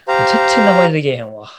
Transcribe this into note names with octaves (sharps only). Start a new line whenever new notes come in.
G4 C5 F5 A#5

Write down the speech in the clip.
う全然名前出てけえへんわ。